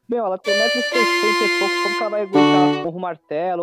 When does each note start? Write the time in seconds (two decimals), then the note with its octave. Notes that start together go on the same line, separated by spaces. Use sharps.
0.46 D5
0.94 F4 C6
2.34 D3 F#4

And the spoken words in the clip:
Meu, ela tem 1,60m e poucos, como que ela vai aguentar um martelo?